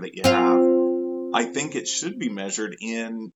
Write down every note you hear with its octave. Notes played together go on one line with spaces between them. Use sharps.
C4 F4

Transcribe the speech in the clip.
that you have. I think it should be measured in